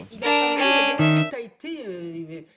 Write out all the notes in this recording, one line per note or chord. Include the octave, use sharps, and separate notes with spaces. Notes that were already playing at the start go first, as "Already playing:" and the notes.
D4 A#4
C#4 D4
D#3 E5